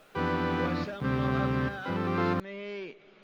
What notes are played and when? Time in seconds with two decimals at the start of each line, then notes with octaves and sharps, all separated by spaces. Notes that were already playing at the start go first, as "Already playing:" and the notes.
0.15 F2 E3 B3 D4 G4 B4
1.00 D2 C3 G3 C4
1.85 G2 F3 C4 B4
1.96 A4
2.07 G4
2.17 F4 A4